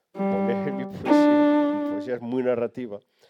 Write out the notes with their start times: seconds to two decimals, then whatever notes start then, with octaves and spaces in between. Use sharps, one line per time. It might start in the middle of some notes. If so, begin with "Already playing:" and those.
0.17 G3
1.06 D4